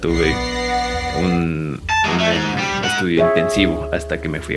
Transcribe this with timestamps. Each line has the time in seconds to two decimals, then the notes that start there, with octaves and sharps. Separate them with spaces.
0.10 A#1 B3 D5 F#5 A#6 C7
1.90 A5
2.05 F#3 G#3
2.19 A3
2.32 G#2
2.58 G3
2.84 G#2 F#5
3.17 G#4 C#5 E5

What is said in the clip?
tuve un, estudio intensivo hasta que me fui